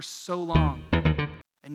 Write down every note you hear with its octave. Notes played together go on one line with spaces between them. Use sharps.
D#2 D#3
E2 E3
D#2 D#3
D3